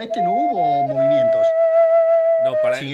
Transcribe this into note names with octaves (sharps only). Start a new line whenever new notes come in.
E5
F5
F5
D#5
E5
D#5